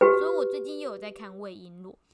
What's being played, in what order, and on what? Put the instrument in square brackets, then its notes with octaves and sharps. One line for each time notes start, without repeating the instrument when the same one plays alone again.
[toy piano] F#4 G4 B4